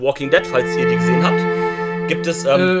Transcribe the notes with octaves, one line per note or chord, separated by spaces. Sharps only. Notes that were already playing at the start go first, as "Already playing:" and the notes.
F3 A4